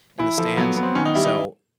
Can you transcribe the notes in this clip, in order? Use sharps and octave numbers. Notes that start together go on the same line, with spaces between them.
E3 E4
F3 A4
F#3 B3
B3
C4
D#3 C#4
D#4
G3 E4
D#4